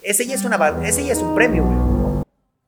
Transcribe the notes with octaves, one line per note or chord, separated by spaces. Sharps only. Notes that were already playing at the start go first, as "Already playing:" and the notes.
G3
E2
D#4
B1
G1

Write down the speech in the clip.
Ese ya es, una, ese ya es un premio, güey, ¿no?